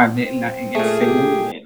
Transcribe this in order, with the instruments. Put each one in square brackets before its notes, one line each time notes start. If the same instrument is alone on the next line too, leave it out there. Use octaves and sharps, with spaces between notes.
[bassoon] C4
[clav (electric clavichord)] A#2 A3 [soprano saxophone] G#4
[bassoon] G4